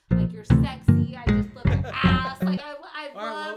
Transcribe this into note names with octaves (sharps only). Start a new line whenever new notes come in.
B1 A#2 F3
D2 C3 E3 A3
G2 D3 F3 A#3
A#1 G#2 D#3 G#3
G#1 F#2 C#3 F#3
G1 F2 D3 F#3
F#3